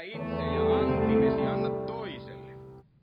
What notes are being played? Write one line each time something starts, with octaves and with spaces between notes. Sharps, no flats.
E2 A3
E2
G3
C3 C4
C2
A3
C3
G3